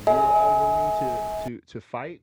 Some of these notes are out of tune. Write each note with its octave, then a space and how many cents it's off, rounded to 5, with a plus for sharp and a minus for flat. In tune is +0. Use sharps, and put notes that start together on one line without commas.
A4 +0 E5 -45 G#5 +10